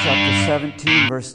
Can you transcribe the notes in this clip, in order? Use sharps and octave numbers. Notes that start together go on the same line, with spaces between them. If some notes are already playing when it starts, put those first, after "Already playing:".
Already playing: G2
A#2